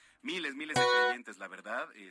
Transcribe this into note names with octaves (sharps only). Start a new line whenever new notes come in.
F#4 B4